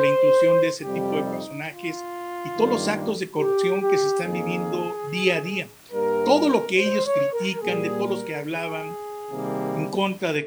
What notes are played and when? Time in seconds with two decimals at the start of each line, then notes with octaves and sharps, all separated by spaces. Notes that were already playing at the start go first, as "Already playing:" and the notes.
Already playing: C5
0.82 F2 C3 G3 G4
1.25 D#4
1.67 F4
2.52 G2 D#3 G3 A#3
3.37 G4
3.79 G4
4.21 F2 D#3 A#3 G#4
5.91 G2 G3 A#3 A#4
6.33 A#4
6.77 C5
7.04 C#5
7.32 A#4
7.60 A#2 G3 A#3 G#4
8.03 A#4
8.46 G#4
9.30 C3 D#3 G3 A#3